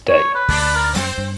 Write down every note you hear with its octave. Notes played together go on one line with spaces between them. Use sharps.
C#5
B4
B4
A#4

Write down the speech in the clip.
Day.